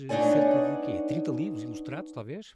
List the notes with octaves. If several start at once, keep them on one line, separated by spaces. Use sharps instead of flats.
B3 D4 D#4 C#5 D5 G#5